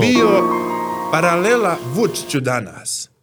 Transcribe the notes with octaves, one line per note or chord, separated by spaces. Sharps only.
A#2 F3 A#3 D#4 C#6
D#6
C#6
C6
A#5
A#5
C6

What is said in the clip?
bio paralela Vučiću danas.